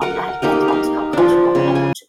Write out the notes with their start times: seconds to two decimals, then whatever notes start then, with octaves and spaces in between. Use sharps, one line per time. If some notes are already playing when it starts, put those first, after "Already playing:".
0.01 A#4 F#5
0.42 A#3 D#4 G4 A#4
0.68 D#4 F5
1.13 F3 D4
1.55 C#3
1.75 G#5